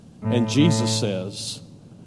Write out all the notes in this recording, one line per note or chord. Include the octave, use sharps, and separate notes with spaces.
A2
A2